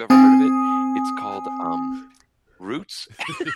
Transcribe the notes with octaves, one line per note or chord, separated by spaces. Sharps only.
C4 G#5 D#6